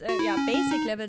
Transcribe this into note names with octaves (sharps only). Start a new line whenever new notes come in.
F#4
E4
C#4
C#4
D#4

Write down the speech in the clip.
äh, ja, Basic-Level,